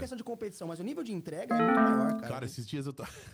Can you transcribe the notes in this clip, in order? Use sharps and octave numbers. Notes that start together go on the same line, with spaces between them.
A#3
A4
C4
A3